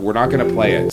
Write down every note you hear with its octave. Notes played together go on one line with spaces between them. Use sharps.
F2 G4
G4
C3 F3 A4